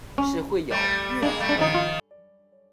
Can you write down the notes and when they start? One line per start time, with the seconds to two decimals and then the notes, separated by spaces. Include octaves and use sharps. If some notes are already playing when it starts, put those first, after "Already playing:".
0.18 C#4
0.71 G3 A3
1.22 G#3 A#3 D4
1.40 G3 A3
1.49 D4
1.57 D#3 F3 D#4
1.74 F4